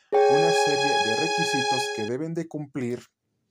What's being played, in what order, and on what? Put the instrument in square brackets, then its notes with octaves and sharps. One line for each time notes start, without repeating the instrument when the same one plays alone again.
[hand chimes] G#4 C#5 G5 [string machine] G#5